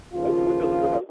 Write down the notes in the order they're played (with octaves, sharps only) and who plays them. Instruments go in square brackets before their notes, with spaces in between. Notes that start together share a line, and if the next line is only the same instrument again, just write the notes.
[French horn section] D#2 C#3 F3 F4